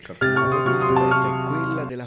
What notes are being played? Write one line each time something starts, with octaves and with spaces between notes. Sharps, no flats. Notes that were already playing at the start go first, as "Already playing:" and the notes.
C3 F6 A6
C#6 F6
C3
C6 D#6
F#3 C#6 F6
C6 D#6
C3
A5
C3 C#6 F6